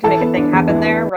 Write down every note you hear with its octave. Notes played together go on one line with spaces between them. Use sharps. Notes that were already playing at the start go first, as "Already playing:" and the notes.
E3 A4 A5
B3
D4
E2
E3
B3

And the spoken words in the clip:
to make a thing happen there where